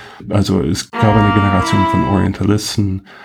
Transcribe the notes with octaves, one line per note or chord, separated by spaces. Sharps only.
A#3
E4